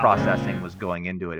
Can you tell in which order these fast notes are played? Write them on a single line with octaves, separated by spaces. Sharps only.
G#3 C4 C#3 A#2